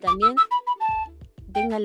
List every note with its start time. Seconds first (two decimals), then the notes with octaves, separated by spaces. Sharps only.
0.07 D6
0.22 E6
0.37 E6
0.51 B5
0.66 B5
0.80 A5
1.54 G5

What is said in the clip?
también tengan